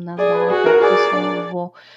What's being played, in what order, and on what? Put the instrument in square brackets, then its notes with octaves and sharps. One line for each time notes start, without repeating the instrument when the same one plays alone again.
[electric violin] G#4 [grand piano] D5
[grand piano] B4
[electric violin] F#4 [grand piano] G#4
[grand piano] A#4
[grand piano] G#4 [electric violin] D5
[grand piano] D4